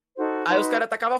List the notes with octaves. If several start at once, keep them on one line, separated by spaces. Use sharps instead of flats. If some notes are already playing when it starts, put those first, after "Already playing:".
D#4 F#4 A4 C5
D#4 F#4 B4 C6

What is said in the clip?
Aí os caras tacavam